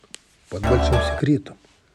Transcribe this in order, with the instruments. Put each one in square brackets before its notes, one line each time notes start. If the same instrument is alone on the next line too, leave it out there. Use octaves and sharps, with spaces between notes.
[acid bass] D2 [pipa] G3 C#4 E5
[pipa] D5 E5 G#5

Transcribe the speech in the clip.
под большим секретом.